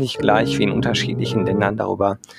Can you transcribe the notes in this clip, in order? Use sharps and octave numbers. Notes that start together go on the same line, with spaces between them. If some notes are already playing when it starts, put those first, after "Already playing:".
A4
C#2 C#3 E3 G3 A#4
C2 B2 G#3
A#4
A2 F#3 A4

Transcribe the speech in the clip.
nicht gleich wie in unterschiedlichen Ländern darüber